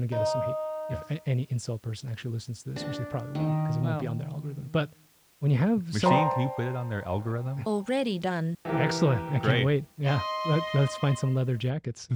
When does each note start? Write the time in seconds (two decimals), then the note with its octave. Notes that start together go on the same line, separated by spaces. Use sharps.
0.12 D#4
2.76 D4
3.35 D#3
6.06 C5 D5 G5 A5 A#5 C6
8.65 E3 G4 A#4
10.04 D#5 C6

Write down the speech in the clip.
to get us some hate if Yes. a- any incel person actually listens to this, which they probably won't because it won't be on their algorithm. But when you have Machine, can you put it on their algorithm? Already done. Excellent. I Great. can't wait. Yeah. let, let's find some leather jackets.